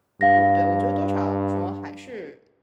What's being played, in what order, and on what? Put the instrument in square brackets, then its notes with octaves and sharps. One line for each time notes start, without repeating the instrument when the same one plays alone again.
[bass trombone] G2 [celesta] F5 A#6